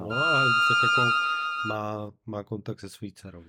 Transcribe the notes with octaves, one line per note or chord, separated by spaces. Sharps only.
D#6 F6